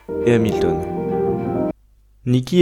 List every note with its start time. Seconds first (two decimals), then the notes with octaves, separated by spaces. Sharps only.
0.08 F2 D#3 G3 A#4
0.37 F2 D#3 G3 F4
0.52 G4
0.68 F2 F3
0.96 C2 C3 G3 A#4
1.12 G4
1.26 C2 A#2 F3 F4
1.45 C4
1.55 D#4